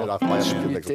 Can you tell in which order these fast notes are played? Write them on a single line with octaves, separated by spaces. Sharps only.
C4 F3 E4 F4 C#4